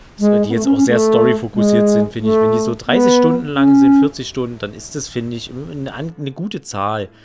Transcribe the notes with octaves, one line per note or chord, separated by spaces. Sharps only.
G#3
B3
A3
C#4
C#4
A3
G#3
A3
B3
C#4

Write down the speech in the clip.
die jetzt auch sehr story-fokussiert sind, finde ich, wenn die so 30 Stunden lang sind, 40 Stunden, dann ist das, finde ich, eine, eine, gute Zahl.